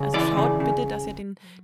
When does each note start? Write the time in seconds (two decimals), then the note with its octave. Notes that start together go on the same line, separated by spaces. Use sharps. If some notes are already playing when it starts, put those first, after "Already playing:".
Already playing: C#3
0.14 E3 D5
0.37 C#3
0.60 C#3